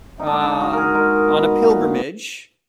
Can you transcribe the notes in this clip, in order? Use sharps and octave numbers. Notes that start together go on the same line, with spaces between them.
D#4
G#3 D4
D#4
G#3 F#4
G#4 A#4
G#3 A#4
B2
A#2